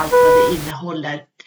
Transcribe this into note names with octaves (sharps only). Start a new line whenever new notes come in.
B4